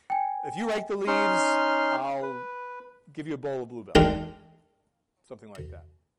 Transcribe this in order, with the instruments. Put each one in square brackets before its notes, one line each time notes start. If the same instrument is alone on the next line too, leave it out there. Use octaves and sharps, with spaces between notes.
[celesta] G5 G#5
[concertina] C#4 D#4 C6 F6
B4
[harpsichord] G#3 D4 D#4 G4 A#4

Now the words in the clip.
If you rake the leaves, I'll give you a bowl of Blue Bell. Something like that.